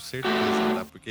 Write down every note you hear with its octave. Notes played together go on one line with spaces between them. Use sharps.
A3 F#4 G4